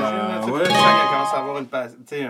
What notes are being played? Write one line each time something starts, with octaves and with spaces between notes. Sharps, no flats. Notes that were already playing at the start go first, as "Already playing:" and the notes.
C#5 D#5 G#5 C6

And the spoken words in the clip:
Bah, ouais. Tu sens qu'elle commence à avoir une, pa-